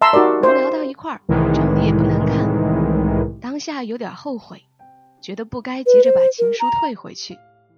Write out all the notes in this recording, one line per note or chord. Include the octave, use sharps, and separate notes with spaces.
E5 A5 A#5 C6 E6
D#4 F#4 G4 A#4 D5
C5 E5
C2 A2 D#3 E3 G#3
B4
C5
A#4
A#5